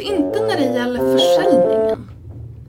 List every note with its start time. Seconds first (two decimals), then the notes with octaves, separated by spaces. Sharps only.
0.09 F#2
0.30 A2
0.53 A#2
0.97 C3
1.20 F3
1.37 D#3
1.42 F3
1.64 A3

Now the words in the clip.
inte när det gäller försäljningen.